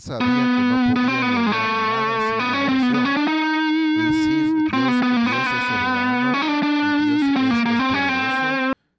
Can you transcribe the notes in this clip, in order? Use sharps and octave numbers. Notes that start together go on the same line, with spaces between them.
B3
B3
C4
B3
A#3
G#3
A3
B3
C#4
C4
B3
B3
C#4
D4
D#4
C4
B3
B3
A#3
B3
C4
B3
C#4
D#4
D4
D4
C#4
C4
A#3
A#3
C4
C#4
C4